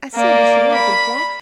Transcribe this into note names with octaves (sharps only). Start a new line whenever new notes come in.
A#3 D5
B5